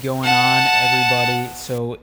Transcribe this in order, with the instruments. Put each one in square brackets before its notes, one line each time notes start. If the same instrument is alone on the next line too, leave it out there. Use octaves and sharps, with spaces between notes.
[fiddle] F#5 A5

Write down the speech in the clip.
going on, everybody? So,